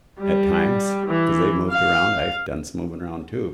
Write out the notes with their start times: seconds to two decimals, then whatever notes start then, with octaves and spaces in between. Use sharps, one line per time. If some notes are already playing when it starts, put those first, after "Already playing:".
0.20 G3
1.07 E3
1.70 F5